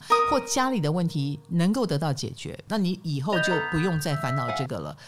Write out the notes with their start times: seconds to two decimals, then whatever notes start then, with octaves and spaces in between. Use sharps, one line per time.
0.10 A#4 D#6
3.33 B3 D#5 G6 F7
3.51 A4 A#5
4.11 E5
4.48 F5 F#5 G#5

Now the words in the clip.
或家里的问题能够得到解决，那你以后就不用再烦恼这个了。